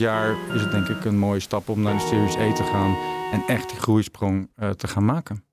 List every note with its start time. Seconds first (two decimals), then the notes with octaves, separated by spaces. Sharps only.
0.13 F3 G3 G#4 B5
0.50 D#3 E3 F#3 F6
1.87 E2 B2 D#3 E3 F#4 A4 A#4 A#5